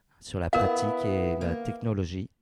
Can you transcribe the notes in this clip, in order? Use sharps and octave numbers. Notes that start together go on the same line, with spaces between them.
B3 E4 G#4 A#4 F5
A#3